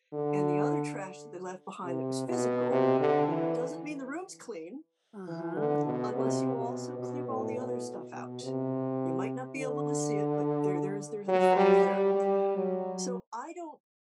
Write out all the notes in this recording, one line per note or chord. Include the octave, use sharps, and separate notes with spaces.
D3
C3
B2
C3
D3
E3
E3
D3
B2
C3
B2
B2
A2
B2
B2
C3
D3
F#3
G3
G3
G3
F#3